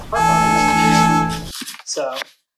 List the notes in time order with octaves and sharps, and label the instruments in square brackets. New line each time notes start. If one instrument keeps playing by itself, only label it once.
[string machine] E3 A3 D4 [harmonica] A4 [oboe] G#5